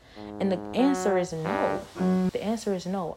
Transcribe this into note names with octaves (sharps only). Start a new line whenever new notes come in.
G#2
F#3
G2
F#2 F#3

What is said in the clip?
And the answer is no. The answer is no.